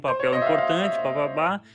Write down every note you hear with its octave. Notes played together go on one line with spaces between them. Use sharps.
C5
C#5
D#5
E5
F5
F5
E5